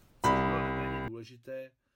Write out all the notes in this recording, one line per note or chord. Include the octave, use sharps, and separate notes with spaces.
C2 B5